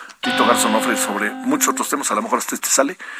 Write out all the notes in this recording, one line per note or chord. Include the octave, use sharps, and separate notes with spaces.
C4 F#5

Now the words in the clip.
Tito Garzonofre sobre muchos otros temas, a lo mejor hasta este sale,